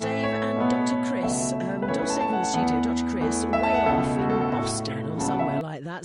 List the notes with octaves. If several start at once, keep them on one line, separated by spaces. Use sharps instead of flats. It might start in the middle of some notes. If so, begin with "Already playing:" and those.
Already playing: A2 E3 A3 E5
C#5
B2 B3
C#5
C#2 B2 F#3 A3 E5
B4
F#2 E3 A3 C#5
B4
A5
A5
F#5
A5
E2 E3 B3 F#5
E2 E3 A3
E5
A5
F#5
C#2 B2 A3 A4
F#4
A4
A4
A2 A3 F#4
A4
C#2 C#3 F#3 B3 A5
F#5
E5